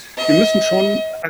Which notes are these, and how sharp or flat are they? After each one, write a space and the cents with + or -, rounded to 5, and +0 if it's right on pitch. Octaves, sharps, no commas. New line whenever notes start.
D#5 +40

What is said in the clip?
wir müssen schon